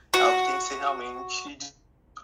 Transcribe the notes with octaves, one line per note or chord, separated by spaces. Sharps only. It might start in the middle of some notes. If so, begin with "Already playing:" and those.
F#4